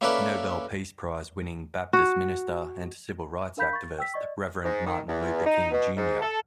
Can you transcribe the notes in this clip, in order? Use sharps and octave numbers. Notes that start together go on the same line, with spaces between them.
A#3 C#4 E4 A4 B4 D5
F#4
D4 A#4 F5 B5 G6 B6
C#6 A6
G5 E6 B6
D5 D#5 C#6
G#2
D#3
E2
D#4
B2
G#2
A4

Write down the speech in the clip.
Nobel Peace Prize winning Baptist minister and civil rights activist Reverend Martin Luther King Jr.